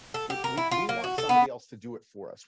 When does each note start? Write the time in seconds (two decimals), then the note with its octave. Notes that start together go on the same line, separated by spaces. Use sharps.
0.14 A4
0.30 G4
0.44 A#4
0.57 E4
0.71 F4
0.89 A#3
1.04 F#4
1.18 A4
1.29 B3